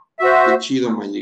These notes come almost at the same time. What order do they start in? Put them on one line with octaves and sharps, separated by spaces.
E5 F#4 C5